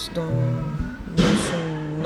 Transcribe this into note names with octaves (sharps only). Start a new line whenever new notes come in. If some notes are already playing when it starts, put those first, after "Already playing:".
F4
B2
D3
B3
A#3
G#3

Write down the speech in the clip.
dans, son